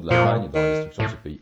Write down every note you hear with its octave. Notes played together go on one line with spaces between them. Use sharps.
A#2 F3
D#3
A2